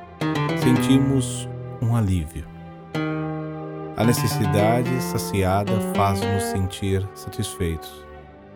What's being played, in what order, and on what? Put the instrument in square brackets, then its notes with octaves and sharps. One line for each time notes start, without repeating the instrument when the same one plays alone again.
[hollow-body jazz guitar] D#3
D3
E3
D#3
B2
D#3
D3
D3
D3
D3
E3
F3
F#3
G3
A#3